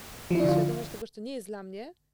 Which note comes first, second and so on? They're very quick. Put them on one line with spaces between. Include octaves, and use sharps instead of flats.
F3 E4 D4 D3 F4